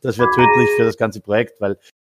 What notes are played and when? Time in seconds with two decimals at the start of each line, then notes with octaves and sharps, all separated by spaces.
0.19 F#4 B5 D6 G#6
0.39 G#4 A#5 A#6 D#7